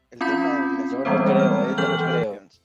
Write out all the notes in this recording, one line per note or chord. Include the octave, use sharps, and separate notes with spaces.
C4 C#4 F4 B5 G6 B6
E3 G3 G#3 B3 C4 C5
F6
E3 F3 A4 F6 G6 F#7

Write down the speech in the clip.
El tema y la Yo no creo, eh, yo no creo.